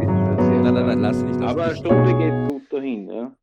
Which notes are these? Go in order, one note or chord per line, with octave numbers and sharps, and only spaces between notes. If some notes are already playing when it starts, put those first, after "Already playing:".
Already playing: G#1 F#2 C#3
F#3
F#3 B3
B1 B2 B3 G#4 C#5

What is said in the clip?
ist schon sehr nein, nein, nein, lass sie nicht aus. Aber eine Stunde geht gut dahin, ja.